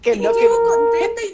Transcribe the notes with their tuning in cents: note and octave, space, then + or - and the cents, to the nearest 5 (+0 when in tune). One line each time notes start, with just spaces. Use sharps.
A#4 -10